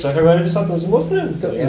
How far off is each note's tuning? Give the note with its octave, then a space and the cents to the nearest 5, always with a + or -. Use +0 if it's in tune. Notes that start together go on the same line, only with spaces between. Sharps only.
E3 +10